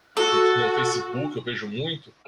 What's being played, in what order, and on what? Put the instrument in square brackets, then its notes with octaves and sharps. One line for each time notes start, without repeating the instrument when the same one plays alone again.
[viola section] F#4 [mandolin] A4